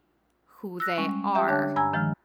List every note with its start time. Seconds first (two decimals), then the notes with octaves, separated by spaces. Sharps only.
0.80 E6 F#6 A#6
0.97 G3 G#3 C#4
1.35 G4 E5 G5
1.48 D3 D4 C#5 A5 F#6
1.76 G2 G#5 A#5 E6 G#6
1.93 D#3 F3 G#3 D#5 F6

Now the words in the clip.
who they are